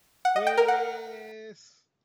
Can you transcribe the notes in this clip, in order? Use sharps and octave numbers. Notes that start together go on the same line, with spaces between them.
F#5
D#5
G5
A#4
F#5